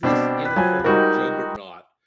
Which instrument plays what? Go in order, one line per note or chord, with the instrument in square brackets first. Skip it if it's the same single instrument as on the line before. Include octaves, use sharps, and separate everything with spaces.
[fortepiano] B2 C4 D4 [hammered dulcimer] G3
[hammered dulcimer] B4
[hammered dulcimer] F3 [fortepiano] F#3 G#5
[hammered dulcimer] D#3 G#3 D#4 [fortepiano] G3 F#4 A#4